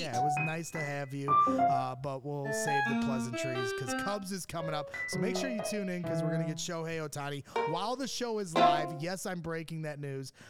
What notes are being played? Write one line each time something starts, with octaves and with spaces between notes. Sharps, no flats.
F#5
D#7
B6
D6
C4
F5
A3
G#5
A#3
E4
G4
C4
C#5
B6
F#3
D#5
D#5
E3
A#4
C4 E4 F4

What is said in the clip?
yeah, it was nice to have you. Uh, but we'll save the pleasantries because Cubs is coming up. So make sure you tune in because we're going to get Shohei Ohtani while the show is live. Yes, I'm breaking that news.